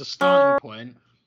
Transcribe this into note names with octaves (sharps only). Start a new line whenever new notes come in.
C#4